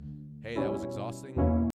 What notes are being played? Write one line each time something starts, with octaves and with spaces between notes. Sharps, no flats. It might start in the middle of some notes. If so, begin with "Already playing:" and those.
Already playing: D2
B2 G3 C#4 E4
E2 B2 A#3 C#4 E4